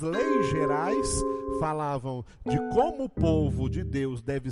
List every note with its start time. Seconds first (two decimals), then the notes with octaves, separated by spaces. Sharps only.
0.13 C#4 G4 G#4 C5 C6
2.46 B3 A4 F#5
3.17 D#2 A2 D#3 G3